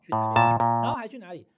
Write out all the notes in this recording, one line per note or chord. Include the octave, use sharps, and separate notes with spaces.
A2
A#2 A5
A#2